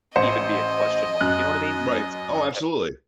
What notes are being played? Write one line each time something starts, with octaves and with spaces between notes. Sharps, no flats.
A1 C5 D#5 C#7
F#2 F#6